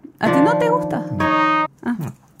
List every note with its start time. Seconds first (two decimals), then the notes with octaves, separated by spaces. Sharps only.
0.25 D#3 F3 D4
1.20 D#4 C#5